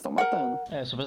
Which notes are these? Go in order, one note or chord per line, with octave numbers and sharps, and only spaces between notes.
A#4 F#5